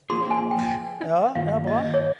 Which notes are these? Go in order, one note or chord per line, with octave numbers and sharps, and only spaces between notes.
F3 A#3 F4 G#4 C6
G#5
G5
G2 D#3 A#3 F4 F5
D#5
C#5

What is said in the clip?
Ja. ja, ja, bra.